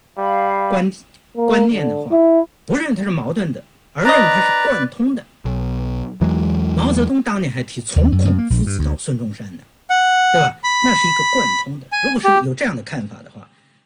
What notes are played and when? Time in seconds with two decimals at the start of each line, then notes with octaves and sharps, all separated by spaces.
0.18 G3 F5 B5
1.37 A#3
1.73 D3
2.11 E4
4.05 D4 B4 C5 D5 D#5 A#5
5.45 B1
6.21 E2 E3 F#3 G#3
7.96 D#2
8.12 F#2
8.25 F#2
8.38 A#3
8.50 A#1
8.66 G2
8.79 D2
9.90 F#5
10.64 B5
11.92 G#5
12.24 G4